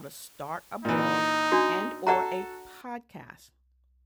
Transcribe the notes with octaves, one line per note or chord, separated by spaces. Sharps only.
A#2 E3 D#4
D4 F#4
F#4 A4 D5 F#5 A#5